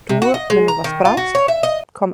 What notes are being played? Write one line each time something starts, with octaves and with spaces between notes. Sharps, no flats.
C3
F#4
D#5
G#3
A#5
D#3
F4
F#4
C#5
E5
D#5